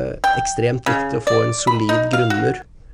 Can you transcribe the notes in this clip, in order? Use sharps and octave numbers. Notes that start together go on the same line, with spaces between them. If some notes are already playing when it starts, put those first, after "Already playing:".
G5
C#3
D5
B5
D#4
F5
F#4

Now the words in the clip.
ekstremt viktig å få en solid grunnmur.